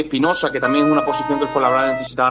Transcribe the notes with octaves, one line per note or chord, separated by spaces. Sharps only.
F#6
D#5
D#4 A5
E5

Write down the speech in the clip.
Espinosa, que también es una posición que el Fuenlabrada necesitaba